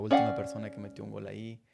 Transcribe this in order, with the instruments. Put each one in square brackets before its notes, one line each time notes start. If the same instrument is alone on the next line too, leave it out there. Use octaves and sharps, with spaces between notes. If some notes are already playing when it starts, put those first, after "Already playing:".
[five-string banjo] C#4 D5 F5 F#5